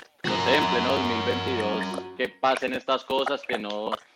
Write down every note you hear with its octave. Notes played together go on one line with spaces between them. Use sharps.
F#4 A#4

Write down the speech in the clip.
no sé, en pleno 2022 que pasen estas cosas que no